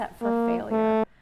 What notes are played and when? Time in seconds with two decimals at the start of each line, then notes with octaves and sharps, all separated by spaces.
0.22 A#3
0.71 A3